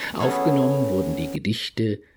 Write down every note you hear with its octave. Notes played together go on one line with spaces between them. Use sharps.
B3 C#4 E4 F#4 G#4 A4